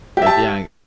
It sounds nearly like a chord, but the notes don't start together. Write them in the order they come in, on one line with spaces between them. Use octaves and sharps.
G4 E5 A5